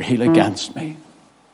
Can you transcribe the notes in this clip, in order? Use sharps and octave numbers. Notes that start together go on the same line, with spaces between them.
E3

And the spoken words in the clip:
heel against me.